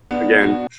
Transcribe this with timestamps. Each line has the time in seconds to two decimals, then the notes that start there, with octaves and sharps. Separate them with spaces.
0.11 B3 D4
0.41 D4 F#4